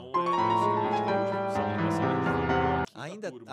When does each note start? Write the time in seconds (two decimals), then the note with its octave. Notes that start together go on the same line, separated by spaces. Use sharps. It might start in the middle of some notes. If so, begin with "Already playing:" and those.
0.14 F3 C6
0.26 C#6
0.33 A#5
0.38 A2 B5
0.50 A#5
0.61 G#3 A#5
0.77 A5
0.84 A2
0.93 G#5
1.08 G3 G5
1.32 G3
1.55 G#2
1.78 E3
2.02 C3
2.26 E2
2.49 C3 F#5